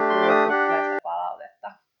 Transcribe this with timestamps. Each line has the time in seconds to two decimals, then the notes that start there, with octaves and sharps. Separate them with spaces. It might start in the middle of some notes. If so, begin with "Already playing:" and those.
Already playing: A3 D4 G4
0.10 C6
0.22 D6
0.29 D#6
0.48 D4 G4 F#5
0.68 G5